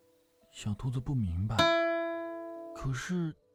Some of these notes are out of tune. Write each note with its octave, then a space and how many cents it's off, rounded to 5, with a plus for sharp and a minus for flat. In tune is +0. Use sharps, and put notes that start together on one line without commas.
E4 +25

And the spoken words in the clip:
小兔子不明白，可是